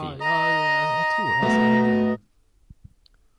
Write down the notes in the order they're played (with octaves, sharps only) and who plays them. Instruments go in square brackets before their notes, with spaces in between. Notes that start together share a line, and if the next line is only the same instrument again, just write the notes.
[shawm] D#5 [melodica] A#5
[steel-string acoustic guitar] A3 B3 F#4 [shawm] D#5